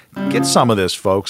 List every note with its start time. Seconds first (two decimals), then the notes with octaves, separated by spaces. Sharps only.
0.16 G3
0.26 C#3
0.35 F3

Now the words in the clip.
Get some of this, folks.